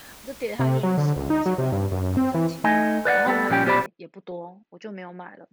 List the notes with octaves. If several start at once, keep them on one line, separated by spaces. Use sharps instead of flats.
C3
F#3
D3
C#2
D#4
F#3
C3
G2
F#2
C4
E3
A3 D#4 D#5 G#5
B4 D5 F5 F#5
G3 B3 A4
A#2 F3 G3 C#4 G4 G5
B1 B3 G4 C5 D5 B5